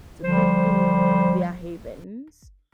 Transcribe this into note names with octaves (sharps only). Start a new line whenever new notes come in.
D3 F3 G3 C5